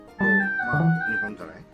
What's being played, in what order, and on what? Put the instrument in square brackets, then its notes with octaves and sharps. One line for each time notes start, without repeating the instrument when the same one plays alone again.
[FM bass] G3 [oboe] A5
[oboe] G5
F#5
[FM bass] D3
[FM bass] E3 [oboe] F#5
[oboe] G5